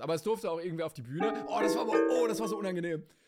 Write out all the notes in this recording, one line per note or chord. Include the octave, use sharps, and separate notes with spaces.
C#4 D4 G#4 A4 E5
D#4 E4 G4 G#4 B4 E5
E4 G4 A4 A#4 C#5 D5
E5 E6
C#6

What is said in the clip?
Aber es durfte auch irgendwie auf die Bühne. Oh, das war aber, oh, das war so unangenehm.